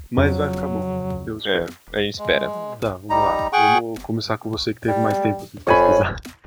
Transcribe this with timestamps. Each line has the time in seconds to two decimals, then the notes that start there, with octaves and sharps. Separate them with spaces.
0.17 F2 C#3 F#3
2.18 G#3
3.10 G3 D#4 A#5
3.53 G#4 F#5 G5 C#6
4.88 G3
5.67 F2 C#5 G#5 B5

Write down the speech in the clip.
Mas vai ficar bom. Eu É, a gente espera. Tá, vamos lá. Vamos começar com você que teve mais tempo de pesquisar.